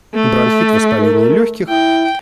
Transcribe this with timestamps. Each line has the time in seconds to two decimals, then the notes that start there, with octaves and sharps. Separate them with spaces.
0.14 A3
1.03 A#4
1.69 E4 G5